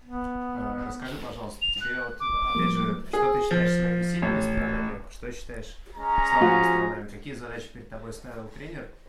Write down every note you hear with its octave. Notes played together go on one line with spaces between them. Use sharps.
B3
F7
F#6
D6
F3 G3 A#3
G#4
F3
A1
G#3 C#4 A#5
F3 F4 F#4